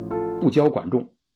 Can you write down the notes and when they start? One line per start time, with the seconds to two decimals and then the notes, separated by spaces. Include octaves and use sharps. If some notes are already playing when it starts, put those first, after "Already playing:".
Already playing: A1 A2 F3
0.11 F4 A4